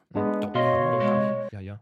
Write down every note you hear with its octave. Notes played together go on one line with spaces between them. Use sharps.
G#3 B3 D4
B2 C#5 D#5 F5 C6
G#3